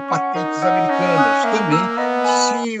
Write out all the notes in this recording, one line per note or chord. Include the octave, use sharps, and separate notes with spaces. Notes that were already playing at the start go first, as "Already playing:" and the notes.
Already playing: C#4
F#5 C#6
D#4 A#4
C#5 F#5 A#5 E6
C#4 D#5
G#5 D#6 F#6
A#3 E5
A#5 E6
B3 D#5
G#5 B5